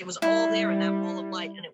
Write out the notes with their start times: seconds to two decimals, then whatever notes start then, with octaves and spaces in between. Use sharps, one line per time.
0.22 G3 E4